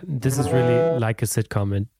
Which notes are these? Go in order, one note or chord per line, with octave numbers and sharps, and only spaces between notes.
F#2
C#3
D3
F#2
E3